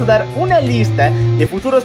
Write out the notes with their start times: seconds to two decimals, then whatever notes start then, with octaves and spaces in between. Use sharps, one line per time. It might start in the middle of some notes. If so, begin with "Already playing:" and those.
Already playing: B2
0.62 A#2
0.72 A#2
0.80 A2
1.00 A#2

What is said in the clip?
a dar una lista de futuros